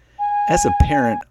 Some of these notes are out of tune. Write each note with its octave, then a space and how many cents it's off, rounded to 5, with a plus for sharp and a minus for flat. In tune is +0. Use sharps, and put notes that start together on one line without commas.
G#5 -15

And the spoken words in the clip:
As a parent,